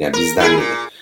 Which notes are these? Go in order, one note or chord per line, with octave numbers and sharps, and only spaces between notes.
A#4
E4 G#4
A#2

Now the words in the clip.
Yani bizden biri